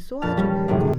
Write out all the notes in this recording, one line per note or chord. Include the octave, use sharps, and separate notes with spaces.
F2 A#2 A5 B5 F6
G3 C#4
F#2 A2 C3 D#3 E3 G#3